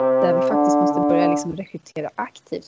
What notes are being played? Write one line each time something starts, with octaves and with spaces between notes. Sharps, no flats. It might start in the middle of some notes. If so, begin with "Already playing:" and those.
Already playing: C3
D3
D3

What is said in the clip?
där vi faktiskt måste börja liksom rekrytera aktivt.